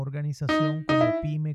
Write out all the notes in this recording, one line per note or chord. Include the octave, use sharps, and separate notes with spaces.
D#4
D#4
E4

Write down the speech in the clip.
organización, como pyme,